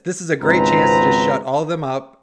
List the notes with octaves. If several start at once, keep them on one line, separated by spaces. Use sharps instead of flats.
G#1 C#2 G#2 C4 B4 A#5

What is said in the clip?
This is a great chance to just shut all of them up.